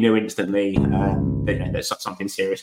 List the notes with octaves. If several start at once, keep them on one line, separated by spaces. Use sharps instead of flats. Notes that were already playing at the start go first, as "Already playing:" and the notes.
G#1 C#2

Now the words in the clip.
knew instantly um, that, you know, that something serious